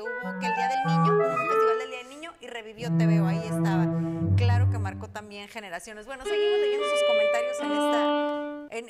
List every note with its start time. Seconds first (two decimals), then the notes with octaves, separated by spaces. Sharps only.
0.05 B4
0.24 F#3
0.43 A5
0.57 G5
0.85 E3
1.06 G#4
1.20 E5
1.36 D#6
1.49 A4
2.80 E3
4.22 G2
6.25 G#4
6.80 D5
7.58 D4